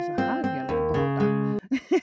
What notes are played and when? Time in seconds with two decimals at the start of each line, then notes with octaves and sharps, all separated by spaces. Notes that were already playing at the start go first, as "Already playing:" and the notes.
Already playing: F4
0.18 C4
0.44 C4
0.69 D#2
0.94 C#3
1.20 G#3